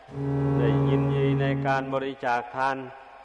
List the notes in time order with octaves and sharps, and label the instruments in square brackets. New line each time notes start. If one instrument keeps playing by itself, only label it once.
[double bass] D#2 C#3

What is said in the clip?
ได้ยินยีในการบริจาคทาน